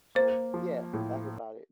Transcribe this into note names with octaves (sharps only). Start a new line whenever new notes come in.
A#3 C5
F3
A2